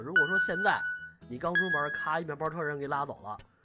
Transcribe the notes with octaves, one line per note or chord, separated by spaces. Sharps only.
F#6
G#6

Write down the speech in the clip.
如果说现在你刚出门，咔一面包车人给拉走了，